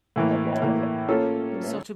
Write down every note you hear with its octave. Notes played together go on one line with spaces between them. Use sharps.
A2 E3 A#3
A2 E3 A#3
A#3 C#4 F4 A4